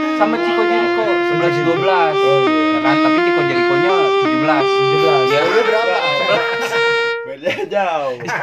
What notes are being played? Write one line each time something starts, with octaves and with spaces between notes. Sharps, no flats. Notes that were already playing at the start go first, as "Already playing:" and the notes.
Already playing: D#4
F4
F4
G4
G4
D#4
D#4
F4
F4
G4
D#4
G4
A4
A#4
C5
A#4
A#4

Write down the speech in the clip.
sama Chico Jericho 11 12. Oh, iya. Ya kan, tapi Chico Jericho-nya 17. 17. Iya. Kayaknya berapa? beda jauh